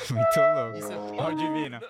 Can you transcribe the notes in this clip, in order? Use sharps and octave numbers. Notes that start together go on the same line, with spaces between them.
E5
G#2
D#4